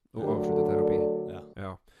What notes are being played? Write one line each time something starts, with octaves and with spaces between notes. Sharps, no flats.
D3 F#3 A3 G4 A#4
F#4 A4
A#4 D5